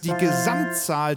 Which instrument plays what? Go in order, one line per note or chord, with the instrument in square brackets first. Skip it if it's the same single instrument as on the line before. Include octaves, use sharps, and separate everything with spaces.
[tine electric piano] F3 F5 [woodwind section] E4 F4 C5